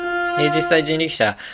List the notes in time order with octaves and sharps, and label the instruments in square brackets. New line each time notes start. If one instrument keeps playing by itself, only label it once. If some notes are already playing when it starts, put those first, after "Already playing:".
Already playing: [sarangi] F4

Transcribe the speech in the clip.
で、実際人力車、